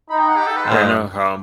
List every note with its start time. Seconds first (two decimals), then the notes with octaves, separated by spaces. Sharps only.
0.10 D#4 B5
0.18 G5
0.28 F#5
0.37 G4
0.47 A4
0.56 B4
0.65 C5
0.75 D#5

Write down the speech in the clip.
Yeah, Um, no problem.